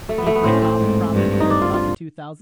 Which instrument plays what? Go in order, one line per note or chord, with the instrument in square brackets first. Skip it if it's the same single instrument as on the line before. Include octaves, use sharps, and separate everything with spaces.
[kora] A3
B3
A3
B3
[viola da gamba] A2 [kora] C4
[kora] C#4
C4
[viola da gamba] G#2
G2
[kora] D#4
D4
F4
F4